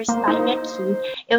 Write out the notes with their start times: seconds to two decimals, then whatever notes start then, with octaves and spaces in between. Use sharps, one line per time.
0.08 A#3 C5
0.28 D#4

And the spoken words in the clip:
estarem aqui. Eu